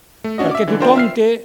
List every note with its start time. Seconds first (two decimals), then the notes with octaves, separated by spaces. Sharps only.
0.24 A3
0.38 C#4 D4 F#4 D#5
0.51 E5 D6
0.67 D3 E3
0.80 D4 F4 A#4 C5 G5
0.96 E5 F6 C7